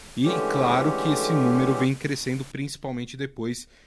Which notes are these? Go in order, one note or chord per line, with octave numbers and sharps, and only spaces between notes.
D3 E3 G#3 A3 C#4 G4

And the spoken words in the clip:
e claro que esse número vem crescendo principalmente depois